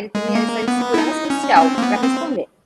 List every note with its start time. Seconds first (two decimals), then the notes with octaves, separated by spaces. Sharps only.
0.15 G#3
0.35 A#3
0.68 B3
0.94 E4
0.98 D#4
1.30 C#4
1.56 C#4
1.61 C4
1.78 A#3
1.82 B3
2.03 C4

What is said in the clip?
Ele tem essa insegurança inicial para responder.